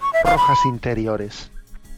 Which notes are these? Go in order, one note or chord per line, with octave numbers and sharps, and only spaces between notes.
C#6
E5
F5
B5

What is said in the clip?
rojas interiores.